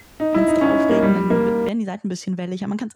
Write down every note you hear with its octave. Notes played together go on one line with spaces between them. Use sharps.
D#4
E4
D#4
C#4
A#3
G3
G3
A#3